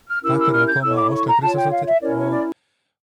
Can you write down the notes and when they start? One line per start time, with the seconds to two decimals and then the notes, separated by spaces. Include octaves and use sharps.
0.08 F6
0.23 C#4 E4 G4 A#4 E6
0.38 E6
0.53 F6
0.68 G6
0.83 E4 A4 C#5 E6
0.97 D6
1.13 C#6
1.28 A#5
1.42 F4 C#5 A5
1.57 G5
1.72 F5
1.87 E5
2.01 C#4 E4 A#4 C#5 D5
2.17 C#5
2.31 D5